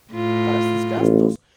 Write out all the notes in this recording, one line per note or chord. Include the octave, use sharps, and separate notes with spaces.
A2 F4
A1